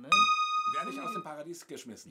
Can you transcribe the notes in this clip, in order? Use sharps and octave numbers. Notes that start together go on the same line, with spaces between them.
D#6